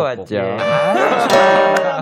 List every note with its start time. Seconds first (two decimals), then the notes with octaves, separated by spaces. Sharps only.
0.58 D5
0.98 C#2 A4
1.30 G3 D#4 A#4 C#5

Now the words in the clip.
왔죠. 예. 아유, 축하드립니다.